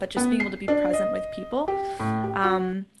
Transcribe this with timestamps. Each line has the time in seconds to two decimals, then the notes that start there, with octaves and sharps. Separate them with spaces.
0.17 B3
0.40 C7
0.68 D4
0.93 D#5
1.68 G4
2.00 A2
2.24 G4
2.43 F#4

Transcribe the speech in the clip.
but just being able to be present with people. Um,